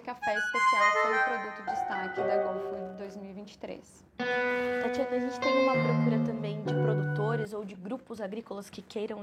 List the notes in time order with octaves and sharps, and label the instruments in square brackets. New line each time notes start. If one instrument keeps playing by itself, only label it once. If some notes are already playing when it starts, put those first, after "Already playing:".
[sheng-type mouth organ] G#5
F#6
C6
C6
D#5
A4
G5
[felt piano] F#5 G5
F#6 B6
G4 C#5 D#5 F#5
[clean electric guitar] B3
C5
D#2
[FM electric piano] D3 F#4 B4 F#5 F#6